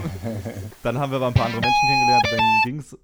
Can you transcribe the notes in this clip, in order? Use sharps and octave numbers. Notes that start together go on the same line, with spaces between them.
G3
G#5
D5
A5